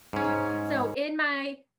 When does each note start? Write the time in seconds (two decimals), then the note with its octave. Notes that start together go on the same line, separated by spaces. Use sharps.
0.13 G#2 C#4